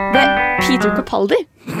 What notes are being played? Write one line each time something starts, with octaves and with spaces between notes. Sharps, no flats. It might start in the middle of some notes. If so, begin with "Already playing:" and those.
Already playing: G3
D4 G5
B3
F#3
G#3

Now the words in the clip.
Det er Peter Capaldi.